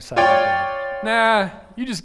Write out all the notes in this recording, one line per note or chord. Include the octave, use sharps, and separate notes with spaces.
F4 C#5 D5 G5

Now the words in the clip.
side of the bed. Nah, you just